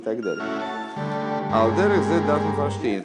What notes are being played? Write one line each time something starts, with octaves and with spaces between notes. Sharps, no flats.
F6
A3 C#4 E4 F#4
A5
D3 G3 A3
G2 G#3 A#3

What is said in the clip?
так далее. Алдерах зе Дафнфорштейн.